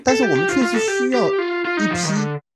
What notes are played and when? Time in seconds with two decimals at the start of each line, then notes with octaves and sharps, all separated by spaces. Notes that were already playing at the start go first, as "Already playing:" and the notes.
0.10 A4
0.23 G4
0.36 G4
0.49 F4
0.62 F4
0.74 A4
0.88 G4
1.14 G4
1.38 F4
1.65 F4
1.77 D#4
1.91 F3
2.03 D#3
2.16 D3